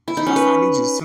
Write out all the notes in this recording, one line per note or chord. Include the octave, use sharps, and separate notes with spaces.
E4
D#4
C#4
B4